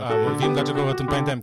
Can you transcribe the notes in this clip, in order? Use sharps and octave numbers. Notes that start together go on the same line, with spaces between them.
F#4 A4
D3
B3 G4
D3
F#4
F#4
D3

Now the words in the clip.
No, a, bo wiem dlaczego o tym pamiętałem.